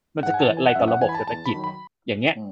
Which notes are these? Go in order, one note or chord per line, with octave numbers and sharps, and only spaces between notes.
G#2 F#5
G#5
A5
E3
G#5
F#5
F#2 E5
F#5
E3 G#5
B5
A5
E2 A5
B5
D#3 F#3
B5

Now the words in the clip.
มันจะเกิดอะไรกับระบบเศรษฐกิจอย่างเงี้ย